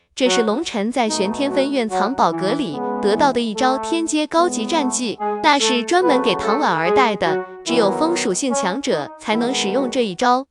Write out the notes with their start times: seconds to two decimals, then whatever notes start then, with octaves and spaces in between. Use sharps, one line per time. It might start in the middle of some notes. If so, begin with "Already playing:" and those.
0.24 F#3 F#4
1.06 B2 A3 D#4
1.48 F#3 F#4
1.89 F#3 F#4
2.30 E3 E4
2.72 C#3 G#3 B3
3.13 E3 E4
3.54 A3 A4
4.37 A2 G#3 B3
4.78 A3 A4
5.19 G#3 G#4
5.60 A3 A4
6.01 C#3 F#3 A3 B3 B4
6.42 A3 A4
6.84 G#3 G#4
7.25 F#3 F#4
7.66 D#3 E3 F#3 B3 E4
8.49 C#4
8.91 D#4
9.31 D#3 E3 G#3 B3 E4
9.72 F#3 F#4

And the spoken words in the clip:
这是龙尘在玄天分院藏宝阁里得到的一招天阶高级战技，那是专门给唐婉儿带的，只有风属性强者才能使用这一招。